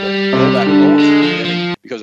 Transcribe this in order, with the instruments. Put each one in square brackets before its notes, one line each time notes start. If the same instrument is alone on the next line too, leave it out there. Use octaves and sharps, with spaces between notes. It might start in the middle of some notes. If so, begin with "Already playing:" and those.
Already playing: [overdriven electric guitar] G3
[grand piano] C3
D3
[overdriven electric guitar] G#3
F3
F3